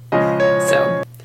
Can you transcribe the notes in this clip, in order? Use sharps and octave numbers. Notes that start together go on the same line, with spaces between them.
C#3 F3 G#3 C#4 D#5
C#5
C#5